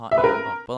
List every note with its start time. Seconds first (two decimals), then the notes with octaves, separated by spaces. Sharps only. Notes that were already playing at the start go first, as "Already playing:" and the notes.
0.11 E5
0.18 B4
0.24 A#4